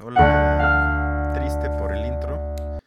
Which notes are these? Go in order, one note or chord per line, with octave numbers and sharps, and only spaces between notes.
D2 F#5
F5 E6 F6